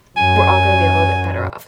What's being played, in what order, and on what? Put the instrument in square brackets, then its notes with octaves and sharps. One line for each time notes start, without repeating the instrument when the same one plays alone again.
[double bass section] F#2 F#3 [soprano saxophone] G#5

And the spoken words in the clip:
we're all going to be a little bit better off.